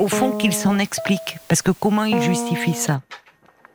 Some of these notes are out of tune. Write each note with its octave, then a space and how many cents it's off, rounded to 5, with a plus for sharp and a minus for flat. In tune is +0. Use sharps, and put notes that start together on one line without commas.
G#3 +20
E5 -15
A#3 +25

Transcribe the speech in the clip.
au fond qu'il s'en explique, parce que comment il justifie ça?